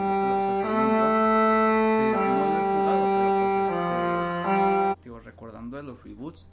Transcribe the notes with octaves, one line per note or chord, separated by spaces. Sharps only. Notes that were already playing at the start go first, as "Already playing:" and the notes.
Already playing: G3
A3
G3
F3
G3